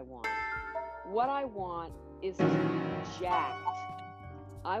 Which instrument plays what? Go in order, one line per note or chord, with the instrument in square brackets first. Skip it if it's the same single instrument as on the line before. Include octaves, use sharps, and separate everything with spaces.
[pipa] A4 [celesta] G6 C7
[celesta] F6
E5 A#5
[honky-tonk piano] A#1 D#3 E3 F#3 C#4
F#5 C#6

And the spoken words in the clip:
want. What I want is to be jacked. I